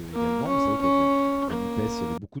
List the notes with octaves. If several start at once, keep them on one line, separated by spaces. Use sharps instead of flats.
A#3
C#4
C#4
A#3